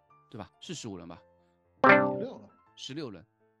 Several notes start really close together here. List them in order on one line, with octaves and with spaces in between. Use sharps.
C4 C3 G3 D4